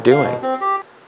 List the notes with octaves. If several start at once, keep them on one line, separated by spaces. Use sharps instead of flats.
F5
B2
C4
G4